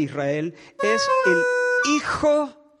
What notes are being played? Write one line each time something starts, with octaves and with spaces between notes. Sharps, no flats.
C#5
C5
B4
D6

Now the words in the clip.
Israel es el Hijo